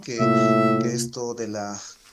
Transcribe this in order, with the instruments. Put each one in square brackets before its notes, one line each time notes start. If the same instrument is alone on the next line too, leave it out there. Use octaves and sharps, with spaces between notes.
[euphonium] A2 [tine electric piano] C3 A#3 F4 [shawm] E5